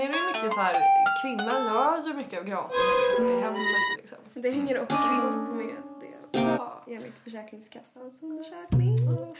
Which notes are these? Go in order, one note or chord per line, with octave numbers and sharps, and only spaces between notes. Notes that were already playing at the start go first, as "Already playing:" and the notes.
C#5
A3
C6
G5
F6
F#5
A4
B4 C5 D#6 G#6
G3 A#3
B5 A#6
C#4 D4 D5 D#5
C3 A#3 G5 D6
B2